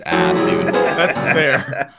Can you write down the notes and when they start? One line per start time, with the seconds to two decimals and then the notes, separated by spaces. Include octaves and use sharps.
0.11 F3 F#3 A3 E4 F#4 G4
0.35 C3 F#3 G#3 E4
0.73 G#4 B4 C5 F5 F#5 G#5
0.86 G4
1.15 F#2 A#2 C#3 G3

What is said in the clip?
ass, dude. That's fair.